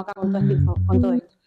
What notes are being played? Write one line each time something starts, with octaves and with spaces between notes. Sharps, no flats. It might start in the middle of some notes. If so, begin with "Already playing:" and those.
G3
C#3
F#2
F#2
B3